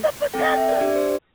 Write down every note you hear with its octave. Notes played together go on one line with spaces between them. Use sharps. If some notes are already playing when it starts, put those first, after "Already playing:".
C4 A4 G5
G5
E5
D5
D4 G4 D5
C5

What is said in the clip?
the protector.